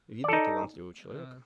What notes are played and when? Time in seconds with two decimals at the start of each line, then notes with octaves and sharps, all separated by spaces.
0.24 D5
0.28 A4
0.33 D#4